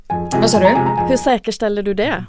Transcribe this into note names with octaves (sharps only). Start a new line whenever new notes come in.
F2 G#5
C3 F3 G#3 G#5
F2 G#5
A#5
C3 F3 G#3 G#5
A#5
F2 G#5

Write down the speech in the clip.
Vad sa du? Hur säkerställer du det?